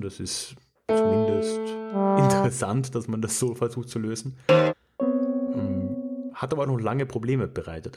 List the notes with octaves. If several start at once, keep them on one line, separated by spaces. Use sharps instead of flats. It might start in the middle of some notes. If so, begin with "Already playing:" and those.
A3
G3
D#2 C5
B3 C4 C#5